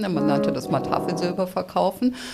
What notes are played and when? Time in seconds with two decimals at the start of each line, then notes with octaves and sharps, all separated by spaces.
0.14 G#3 C#4
0.60 G2 C3 D#3 E3 F#4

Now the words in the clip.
Man nannte das mal Tafelsilber verkaufen